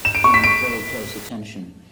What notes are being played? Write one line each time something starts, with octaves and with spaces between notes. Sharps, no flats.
E7
D7
C#6
B6
D7